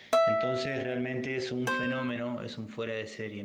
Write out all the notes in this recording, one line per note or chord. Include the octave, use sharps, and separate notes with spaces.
E5
C5